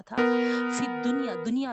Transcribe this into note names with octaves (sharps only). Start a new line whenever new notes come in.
B3 A#4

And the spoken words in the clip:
تھا۔ پھر دنیا دنیا